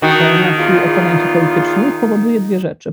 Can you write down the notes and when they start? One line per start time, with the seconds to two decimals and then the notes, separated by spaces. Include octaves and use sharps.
0.02 D#3 D4 D#4 F#4
0.59 E2 F4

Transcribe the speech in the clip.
e, nasi oponenci polityczni, powoduje dwie rzeczy.